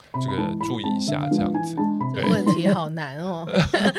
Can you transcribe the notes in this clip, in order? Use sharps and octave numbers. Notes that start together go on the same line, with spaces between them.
C3 B5
B5
E3 G#3 A5
A2 B5
G#3 C4 A5
D3 E5
F5
F3 G#3 B3 D4
F5
E3 G#5
G#3 D4 A5
C3 B5
G#3 B3 D4 B5
E3 C6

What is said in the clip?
这个注意一下，这样子。这个问题好难哦，